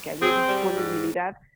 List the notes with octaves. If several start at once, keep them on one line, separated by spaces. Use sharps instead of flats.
C4 G#4
G3
G#2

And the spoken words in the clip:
que había disponibilidad